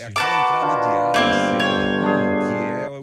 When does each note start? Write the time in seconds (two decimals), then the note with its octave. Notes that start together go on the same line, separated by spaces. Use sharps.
0.16 F#4 A#4 B4 A5 D6
0.61 D#3 D4 F4
1.14 G1 A3 A#3 C4
1.60 C#5 G5 C6
2.03 D4 G#4